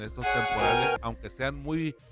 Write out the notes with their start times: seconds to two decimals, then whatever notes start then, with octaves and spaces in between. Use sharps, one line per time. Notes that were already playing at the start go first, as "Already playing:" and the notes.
0.22 G#4 C#5 F#5
0.59 B2 F#4 A#4 G5 G#5 F6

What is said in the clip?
estos temporales, aunque sean muy